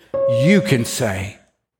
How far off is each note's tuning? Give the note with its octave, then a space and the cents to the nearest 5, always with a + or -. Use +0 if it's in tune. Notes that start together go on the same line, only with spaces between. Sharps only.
C#5 -30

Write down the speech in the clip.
you can say,